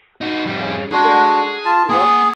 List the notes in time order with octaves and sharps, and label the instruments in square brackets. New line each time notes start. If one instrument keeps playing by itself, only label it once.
[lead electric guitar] D#4 F#4
F2 G3
[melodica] D4 F#4 [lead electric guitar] G#4 C6
[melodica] F4 A5
[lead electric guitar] A#3 F#5 [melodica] G#4